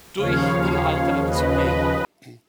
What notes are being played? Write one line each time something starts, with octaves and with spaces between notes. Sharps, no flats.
D#2 C#3 F3 C#5 F5
B4 D#5